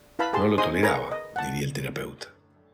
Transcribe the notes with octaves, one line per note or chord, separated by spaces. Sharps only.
E4 B4 F5 A5 B5
G4 G#4 A5 C6
D#4 G#4 C5 D#5 C6 D#6
G#4 A#4 B4 G#5 A#5
D#5
F#5 A5